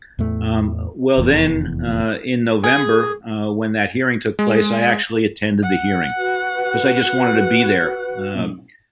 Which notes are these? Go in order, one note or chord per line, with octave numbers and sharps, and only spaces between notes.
E2 A2 A3
F1 E2
G#4
G#3
F#5
F#4 B4 F#6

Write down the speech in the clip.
Um, well, then uh, in November, uh, when that hearing took place, I actually attended the hearing because I just wanted to be there um,